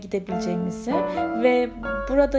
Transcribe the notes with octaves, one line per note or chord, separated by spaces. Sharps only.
A3 F5
F#3 D4 B4 B5
E4 F5
C#5 F6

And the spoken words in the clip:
gidebileceğimizi ve burada